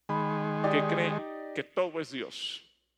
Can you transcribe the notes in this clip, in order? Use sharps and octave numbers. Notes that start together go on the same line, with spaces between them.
D#3 G#3 B5
D#4 G4 D5